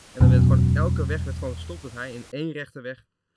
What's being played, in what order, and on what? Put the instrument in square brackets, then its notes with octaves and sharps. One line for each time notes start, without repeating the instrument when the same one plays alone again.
[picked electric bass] E1 F#2 B2